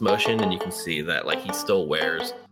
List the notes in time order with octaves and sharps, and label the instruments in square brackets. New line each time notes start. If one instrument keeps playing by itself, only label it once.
[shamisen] G#3
A3
A3
G#3
A3
C4
D4
C4
B3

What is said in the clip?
motion, and you can see that like he still wears